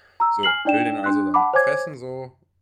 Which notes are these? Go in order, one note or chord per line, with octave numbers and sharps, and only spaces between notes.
A#5 E6
G#5 F6 C7 F#7
D4 D#4 D5 G5 E7
D4 C6 F#6
F#5 A5 B5 D6
C5 C#5 G#5 D6 G#6